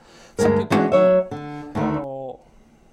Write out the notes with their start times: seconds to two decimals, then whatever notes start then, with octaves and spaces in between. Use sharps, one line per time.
0.39 D2 G2 G#3 A#4
0.70 E3 G3 G#3 C#4 D4 F#4
0.92 F#3 C#5 E5
1.31 D3
1.75 D2 D#3 A3